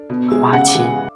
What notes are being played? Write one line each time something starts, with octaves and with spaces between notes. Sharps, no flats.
B2
G#3
C#3 F#5
E3 G#3